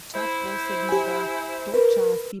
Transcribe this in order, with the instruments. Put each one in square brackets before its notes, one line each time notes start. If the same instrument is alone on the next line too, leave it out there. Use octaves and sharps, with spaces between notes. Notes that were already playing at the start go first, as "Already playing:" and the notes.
[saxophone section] E4 C5
[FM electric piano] G4 G#5
[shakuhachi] A#4 [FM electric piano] B4